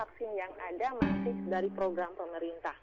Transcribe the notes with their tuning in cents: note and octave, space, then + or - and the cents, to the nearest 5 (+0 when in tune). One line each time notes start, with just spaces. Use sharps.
G3 -5 C#4 +0